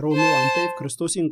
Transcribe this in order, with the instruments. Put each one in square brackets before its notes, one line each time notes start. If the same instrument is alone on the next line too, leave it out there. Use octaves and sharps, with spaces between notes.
[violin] C5 A5